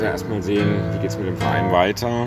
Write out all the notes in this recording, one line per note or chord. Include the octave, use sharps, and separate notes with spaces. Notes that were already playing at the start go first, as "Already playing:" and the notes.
Already playing: F#2 D#3 A3
A2 E3
A2 E3 A#3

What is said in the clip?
ja erstmal sehen, wie geht es mit dem Verein weiter.